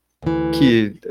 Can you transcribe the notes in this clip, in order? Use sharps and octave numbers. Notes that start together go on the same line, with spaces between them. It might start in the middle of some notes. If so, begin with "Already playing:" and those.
D2 E3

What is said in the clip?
que